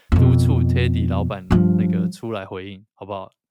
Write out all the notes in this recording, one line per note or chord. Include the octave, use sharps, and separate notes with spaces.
F2 B2
G2 F3